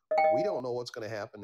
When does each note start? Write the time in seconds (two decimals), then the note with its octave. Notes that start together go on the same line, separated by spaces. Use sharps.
0.11 D#5
0.18 G5
0.24 D#5